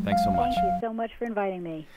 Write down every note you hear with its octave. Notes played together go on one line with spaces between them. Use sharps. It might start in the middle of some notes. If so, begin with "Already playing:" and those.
Already playing: F#3 G#3
F5
G#1
F5
F#3 F5